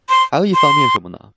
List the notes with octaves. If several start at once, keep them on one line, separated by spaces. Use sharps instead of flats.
C6
C6